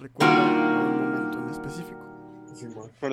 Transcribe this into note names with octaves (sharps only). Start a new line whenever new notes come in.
D#3 G3 A#3 D4 F4 F#4